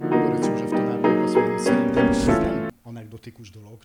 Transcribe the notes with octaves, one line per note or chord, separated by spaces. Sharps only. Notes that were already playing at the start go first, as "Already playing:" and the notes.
Already playing: D3 F3 A#3 D#4 F#4
D3 F3 A#3 D#4 F#4
G3 A#3 D#4
G3 A#3 D#4
F#3 A#3 D#4 G#4
F#3 A#3 D#4 G#4
B2 G3 A#3 C#4
B2 G3 A#3 C#4
E3 A3 C#4 F4 A4